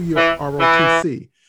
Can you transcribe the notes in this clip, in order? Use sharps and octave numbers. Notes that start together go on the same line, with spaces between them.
E3
E3